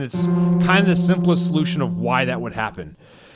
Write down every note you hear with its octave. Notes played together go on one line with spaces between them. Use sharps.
F3 F#3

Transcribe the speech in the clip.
it's kind of the simplest solution of why that would happen.